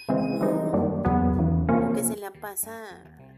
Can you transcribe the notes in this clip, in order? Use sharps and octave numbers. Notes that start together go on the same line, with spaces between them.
C#3 E3 G#3 C4
E3 G3 C4 D#4 G#4
F#2 D#3 G3 A#3 D4
E2 C#3 F#3 B3
E2 C#3 E3
C3 F3 A#3 C#4